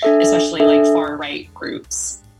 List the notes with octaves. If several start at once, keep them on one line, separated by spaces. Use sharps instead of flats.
D4 A4 E5
D4 A4 E5